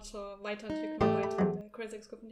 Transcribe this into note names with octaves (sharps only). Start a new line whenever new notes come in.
D#4
A1 A2 A3 G4 C6
B5
E2 F#3